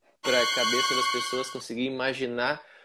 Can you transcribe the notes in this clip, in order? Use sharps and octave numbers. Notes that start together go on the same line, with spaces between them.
C#6 F#6 G6 C7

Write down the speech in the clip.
para a cabeça das pessoas conseguir imaginar